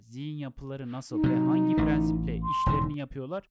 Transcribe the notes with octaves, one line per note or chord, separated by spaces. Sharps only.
D#4
C3 F#3
A1 E3
C6
E1 A2 D#3